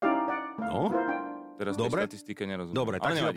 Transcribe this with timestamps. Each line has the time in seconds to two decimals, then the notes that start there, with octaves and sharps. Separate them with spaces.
0.02 C#4 D#4 E4 G4 D5 F5
0.28 D5 F#5
0.58 A3 F5
0.90 B3 E4 F4 A#4 C5
1.08 D4 G5
1.70 D4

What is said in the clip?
No, Teraz Dobre. tej statistike nerozumiem. dobre, tak si to nevadí.